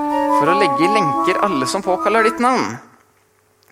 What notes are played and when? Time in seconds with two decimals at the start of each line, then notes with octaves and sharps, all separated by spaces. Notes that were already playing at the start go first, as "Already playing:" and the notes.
Already playing: D4
0.10 C#5 A#5
0.28 B5
0.45 C#4 C#6
0.79 C#4
1.13 E4
1.48 E4
1.82 E4 D6
1.99 D#6
2.16 E4 E6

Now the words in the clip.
for å legge i lenker alle som påkaller ditt navn.